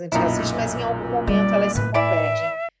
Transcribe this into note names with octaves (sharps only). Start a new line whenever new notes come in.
B1 F#2 A#2 D#4 E4
G3 D5
A2 B4
E3 E4 D5 E5 D7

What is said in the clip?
antifascistas, mas em algum momento elas se convergem,